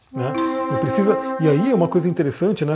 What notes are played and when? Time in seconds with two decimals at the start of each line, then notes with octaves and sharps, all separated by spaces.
0.12 C4
0.35 E4 C6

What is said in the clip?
Né? Não precisa. E aí é uma coisa interessante, né?